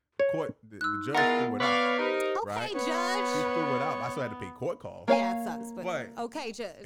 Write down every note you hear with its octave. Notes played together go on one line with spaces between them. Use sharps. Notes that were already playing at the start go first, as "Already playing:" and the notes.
C#5
D#4 C6 E6 F#6
E3 G#3 B3 F4 A#4 F#5 A6
B4 C#5 D5 F5
D#4 G4 A#4 C5
B3 B4 C#5
A#3 C#5 F5 G#5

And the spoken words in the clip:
Court the, the judge threw it out. Okay, Right. Judge. He threw it out. I still had to pay court costs. yeah, it sucks, but, But okay, Judge.